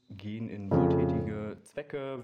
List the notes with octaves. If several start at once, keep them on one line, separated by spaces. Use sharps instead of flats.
F2 C#3 F3 A3